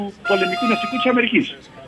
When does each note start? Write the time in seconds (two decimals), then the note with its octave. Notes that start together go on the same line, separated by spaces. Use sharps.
0.24 F5 F6
0.57 D#6